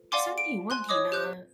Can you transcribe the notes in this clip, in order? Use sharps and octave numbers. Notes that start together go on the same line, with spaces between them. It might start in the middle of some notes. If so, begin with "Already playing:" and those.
D5 F5 F#5 G#5 C6 D6
D7
G#5 C6 F#6
C#5 D#5 D6 D#6
G4 C5 F#6 G6